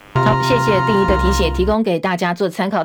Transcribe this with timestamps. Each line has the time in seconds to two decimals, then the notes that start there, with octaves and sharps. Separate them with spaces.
0.16 C3 F4 A#5 F6
1.08 C2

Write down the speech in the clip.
好，谢谢定义的提醒，提供给大家做参考。